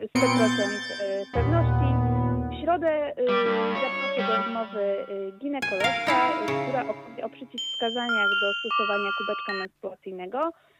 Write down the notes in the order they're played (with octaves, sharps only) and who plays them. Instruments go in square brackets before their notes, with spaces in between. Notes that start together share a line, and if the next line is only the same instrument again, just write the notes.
[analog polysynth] A#2 B3 C4 C6 C#7 D7
G6 A6
D#2 A#2 B3
[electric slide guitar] G3
G2
C#5
G3
[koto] G#5
A#4 F5
D#4 E4 F5
C#3
[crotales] G7
F6
F7
D6
F6
A#6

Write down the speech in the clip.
100% e, pewności. W środę y, zaproszę do rozmowy y, ginekolożkę, która opowie o przeciwwskazaniach do stosowania kubeczka menstruacyjnego,